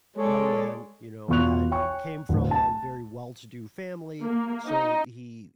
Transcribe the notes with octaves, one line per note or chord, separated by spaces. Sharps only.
G#3 G#4 A4 C#5 D5
E2 B2 F4 C#6 F#6 F7
C#5 G5 G#5 C#6
D1 D2
A5
A#3
D#4